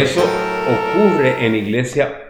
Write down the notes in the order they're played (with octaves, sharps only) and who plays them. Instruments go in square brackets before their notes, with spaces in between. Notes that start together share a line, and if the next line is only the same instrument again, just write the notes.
[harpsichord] F#2 A2 G5 [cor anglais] A4 [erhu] A#4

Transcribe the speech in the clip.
Que eso ocurre en iglesia